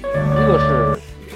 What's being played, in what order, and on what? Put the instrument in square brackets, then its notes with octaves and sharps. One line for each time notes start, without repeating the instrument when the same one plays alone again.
[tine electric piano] C#5
D2 D3 G3 D5
C#5
D5
D5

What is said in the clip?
一个是